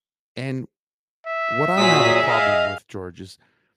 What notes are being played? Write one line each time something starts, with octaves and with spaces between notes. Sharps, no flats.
E5
A#2 F#3 G#3 G#4 D#6 B6
D#5 F5